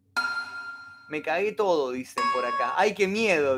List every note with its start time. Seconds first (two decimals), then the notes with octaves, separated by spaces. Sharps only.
0.17 F6
2.18 C#5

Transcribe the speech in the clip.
Me cagué todo, dicen por acá. ¡Ay, qué miedo!